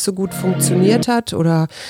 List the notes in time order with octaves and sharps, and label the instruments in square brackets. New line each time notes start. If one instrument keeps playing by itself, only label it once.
[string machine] C#3 F3 A#3 D#4 F5